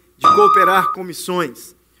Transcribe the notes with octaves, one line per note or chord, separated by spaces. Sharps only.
D6 D#6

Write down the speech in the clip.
de cooperar com missões: